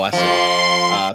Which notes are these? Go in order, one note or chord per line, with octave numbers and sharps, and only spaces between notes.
F2 F3 C6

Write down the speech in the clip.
I see. Uh,